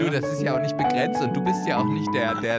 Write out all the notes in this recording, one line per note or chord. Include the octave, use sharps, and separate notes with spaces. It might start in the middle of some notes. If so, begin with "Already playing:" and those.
Already playing: D3
C#5
D3
E5
G#5
B3 F#5
G#5
F#3
A5
G#2 B5
B5
E6